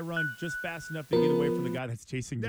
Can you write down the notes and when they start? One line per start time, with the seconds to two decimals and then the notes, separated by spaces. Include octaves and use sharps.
0.17 F#6
1.13 F3 B3 A#4